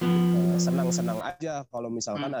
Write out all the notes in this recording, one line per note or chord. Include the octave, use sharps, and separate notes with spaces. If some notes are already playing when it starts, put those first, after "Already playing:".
F3 B3